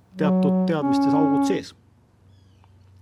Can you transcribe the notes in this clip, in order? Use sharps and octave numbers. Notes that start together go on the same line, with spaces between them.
F#3
C#4